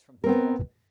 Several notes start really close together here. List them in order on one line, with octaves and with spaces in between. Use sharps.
A#4 C4 B3